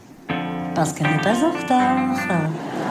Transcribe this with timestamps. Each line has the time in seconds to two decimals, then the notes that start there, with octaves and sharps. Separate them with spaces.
0.30 F2 D3 F3
1.05 F2 D3 F3 G3 G4
1.18 G4
1.30 F3 F4
1.55 D4
1.79 G2 C4
1.84 F3
1.97 C4
2.18 D4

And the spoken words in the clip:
Parce qu'elle n'est pas en retard.